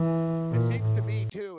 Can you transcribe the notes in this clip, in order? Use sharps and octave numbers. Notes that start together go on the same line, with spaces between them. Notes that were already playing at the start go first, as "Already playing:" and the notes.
Already playing: E3
A#2
A2